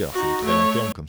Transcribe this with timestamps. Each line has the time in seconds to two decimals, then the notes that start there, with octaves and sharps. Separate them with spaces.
0.13 D#4 F#4
0.43 A3 C#5